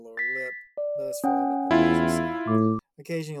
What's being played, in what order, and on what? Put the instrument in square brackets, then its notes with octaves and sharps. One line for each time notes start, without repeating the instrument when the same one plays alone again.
[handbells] A6 B6
D5
C#4 F#5 G5
[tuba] E2 [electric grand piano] E4 F4
[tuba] A2 [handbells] D6